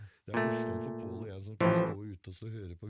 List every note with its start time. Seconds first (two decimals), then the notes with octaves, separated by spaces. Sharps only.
0.34 A#2 A3
1.60 A1 A2 E3 F3